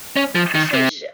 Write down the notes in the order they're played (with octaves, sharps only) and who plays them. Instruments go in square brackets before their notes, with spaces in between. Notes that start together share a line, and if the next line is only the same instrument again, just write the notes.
[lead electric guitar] C#4
F3
D#3
C3